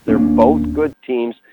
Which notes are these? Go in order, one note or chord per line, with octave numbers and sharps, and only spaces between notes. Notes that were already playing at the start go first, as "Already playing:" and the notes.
D#1 A#3 C#4 D4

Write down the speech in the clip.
They're both good teams.